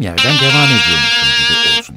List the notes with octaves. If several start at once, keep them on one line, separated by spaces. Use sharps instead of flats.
C4
D4
C4
A#3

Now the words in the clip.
yerden devam ediyormuşum gibi olsun